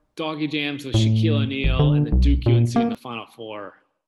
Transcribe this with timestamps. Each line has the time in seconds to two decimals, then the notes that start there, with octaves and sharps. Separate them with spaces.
0.94 A2
1.64 G#1
1.79 D3
2.12 B1
2.46 A#2
2.76 A#3